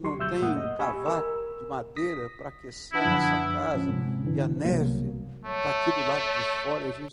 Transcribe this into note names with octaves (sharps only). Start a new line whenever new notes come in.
D2 F#3 G4 C6 C#6
D2 B2 F#3 E5 E6 G6
F#2 A#2 A3 A#3 F#5 D#6
D#5
G4 G#5 B5 C#6 E6
A#4 E6
D#6 A#6 B6
B3 D4 E4
F#2 D3 F3
D1 F3 C#4
G#2 C3
D3 E3
C2 B2 F#3 A#3
A3 C#5